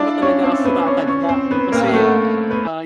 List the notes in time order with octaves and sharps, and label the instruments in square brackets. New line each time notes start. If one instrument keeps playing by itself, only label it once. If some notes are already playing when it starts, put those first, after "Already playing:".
Already playing: [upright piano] D4 E4 F4 D5
C#4 C#5
C4 C5
B3 B4
C#4 C#5
C#4 C#5
C4 C5
B3 B4
A#3 A#4
A3 A4
B3 B4